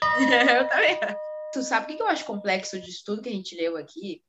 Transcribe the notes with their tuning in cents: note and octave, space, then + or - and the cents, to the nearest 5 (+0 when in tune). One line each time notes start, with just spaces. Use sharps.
D#5 -25 B5 -35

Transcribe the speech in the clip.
eu também. Tu sabe o que eu acho complexo disso tudo que a gente leu aqui?